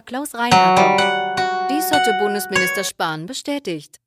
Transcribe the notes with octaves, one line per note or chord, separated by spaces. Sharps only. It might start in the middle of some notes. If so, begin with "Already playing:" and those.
F#3
G3
F#5
F#4
F#5
C#5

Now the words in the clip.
Klaus Reinhardt dort. Dies hatte Bundesminister Spahn bestätigt.